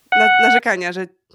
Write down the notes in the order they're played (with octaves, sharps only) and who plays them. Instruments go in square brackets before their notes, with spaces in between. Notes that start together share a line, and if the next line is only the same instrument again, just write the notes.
[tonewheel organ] F#5